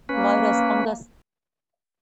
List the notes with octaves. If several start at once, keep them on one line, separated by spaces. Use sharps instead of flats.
A#3 C#4 B4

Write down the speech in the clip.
وائرس، فنگس